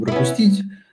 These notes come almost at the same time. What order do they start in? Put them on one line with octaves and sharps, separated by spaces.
E4 B3 C#4